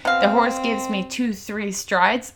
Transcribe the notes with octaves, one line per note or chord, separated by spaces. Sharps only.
B2 C4 F5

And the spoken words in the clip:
The horse gives me two three strides.